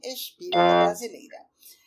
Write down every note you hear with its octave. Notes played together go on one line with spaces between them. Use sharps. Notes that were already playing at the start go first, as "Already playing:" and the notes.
F2 F5